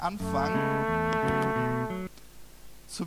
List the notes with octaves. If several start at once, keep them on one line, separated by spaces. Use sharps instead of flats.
F#2 A3
C#3 G#3 B3
E2
C#3 F#3 B3 F#4
B2
F#3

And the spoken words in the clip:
anfangen zu